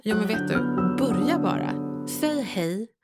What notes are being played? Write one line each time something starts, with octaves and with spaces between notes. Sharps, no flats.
F#3 F#6
D3 G6
B3 F6
F#3 E6
D3
D#6
D3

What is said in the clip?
Jo, men vet du, börja bara. Säg hej